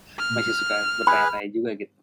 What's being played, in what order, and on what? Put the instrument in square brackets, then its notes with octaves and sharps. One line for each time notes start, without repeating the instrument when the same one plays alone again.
[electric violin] F6
[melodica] G#4 B4 [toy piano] B5